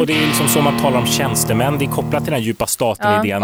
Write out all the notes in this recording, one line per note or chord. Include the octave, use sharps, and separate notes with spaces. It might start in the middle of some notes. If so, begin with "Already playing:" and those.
D#2 A#2